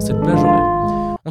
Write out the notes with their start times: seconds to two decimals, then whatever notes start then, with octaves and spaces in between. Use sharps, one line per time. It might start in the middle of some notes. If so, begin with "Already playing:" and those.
Already playing: G#1 G#2 F3 G#3 B4
0.11 G#1 A4
0.22 D4
0.33 G#2 F3 G#3 F4
0.45 F4
0.56 G#1
0.80 G#2 G#3